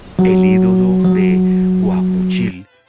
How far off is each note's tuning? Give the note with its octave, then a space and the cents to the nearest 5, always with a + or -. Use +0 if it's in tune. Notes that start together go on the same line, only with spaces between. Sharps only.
F#3 +5
F#3 -5